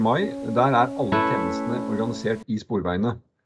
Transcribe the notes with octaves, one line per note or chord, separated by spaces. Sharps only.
C#4
A3 E4 B4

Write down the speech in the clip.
mai. Der er alle tjenestene organisert i sporveiene.